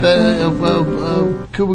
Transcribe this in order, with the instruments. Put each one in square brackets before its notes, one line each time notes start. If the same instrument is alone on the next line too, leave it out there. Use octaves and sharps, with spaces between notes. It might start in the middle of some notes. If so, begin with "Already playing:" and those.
Already playing: [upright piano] C4 F#4
[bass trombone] A3 [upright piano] C4
[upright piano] D3
[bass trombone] G3 [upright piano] C4
[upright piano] G3
[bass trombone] F#3 [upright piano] G3